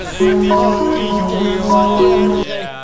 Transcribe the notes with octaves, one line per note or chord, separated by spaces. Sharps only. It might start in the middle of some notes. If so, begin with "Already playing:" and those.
G#3 F#4
D#5 B5
D#4 F#4
G#3
D#5 B5
F#3
F#3
G#3 F#4
D#5 B5
F#4